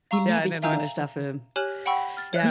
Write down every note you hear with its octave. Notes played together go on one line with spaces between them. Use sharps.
F5 A#5 C#6 E6
E5 F5 G#5 A#5 E6 G6
G4 C#5 G#5 F6 F#6 F#7
F#5 G5 B5 C#6 E6
F6 A6
C#5 E5 F#6 A#6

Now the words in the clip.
Die liebe Ja, ich, die neue Staffel. ja.